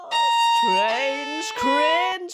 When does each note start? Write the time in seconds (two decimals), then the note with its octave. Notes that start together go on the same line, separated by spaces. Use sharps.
0.11 A#5
0.89 A4
1.57 B4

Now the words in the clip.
Strange, cringe.